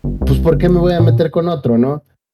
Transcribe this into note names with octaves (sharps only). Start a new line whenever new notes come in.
G1
C2
G1
A#2